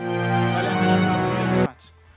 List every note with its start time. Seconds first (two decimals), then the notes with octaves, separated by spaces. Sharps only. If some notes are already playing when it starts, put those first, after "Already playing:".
Already playing: A#2 F3 G5
0.41 G#2 D#3 F#3 F#5
0.95 E2 B2 F#3